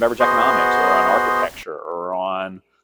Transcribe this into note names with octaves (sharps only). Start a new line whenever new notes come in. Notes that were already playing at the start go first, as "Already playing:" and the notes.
B3 F#4 G#4 C5 D#5 C6